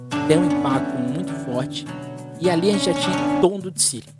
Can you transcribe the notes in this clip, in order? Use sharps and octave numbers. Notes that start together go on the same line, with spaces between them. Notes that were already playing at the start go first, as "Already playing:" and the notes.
Already playing: B2
G2 D3 F#3 D4
C#4
B3
F#2 E3 G3
E2 D3 G3
B2 F#3
E2 B2 G3 D4
C#4
C#4
F#2 D3 G3 D4
B3 C#4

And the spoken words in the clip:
Tem um impacto muito forte. E ali a gente já tinha o tom do Tsiri.